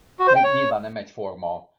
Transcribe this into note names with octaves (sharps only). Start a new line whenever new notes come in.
F#4
C5
G5
C#5